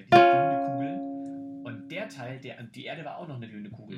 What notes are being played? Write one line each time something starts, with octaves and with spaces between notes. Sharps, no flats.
C#4 F4